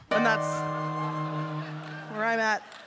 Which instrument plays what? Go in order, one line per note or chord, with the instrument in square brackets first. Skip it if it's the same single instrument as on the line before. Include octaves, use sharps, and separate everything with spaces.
[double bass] D#3 [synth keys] D5 F#5 G5 [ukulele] D#5 [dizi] C6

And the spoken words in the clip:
And that's where I'm at.